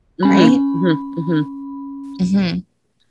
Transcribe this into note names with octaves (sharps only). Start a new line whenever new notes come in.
C#4 B5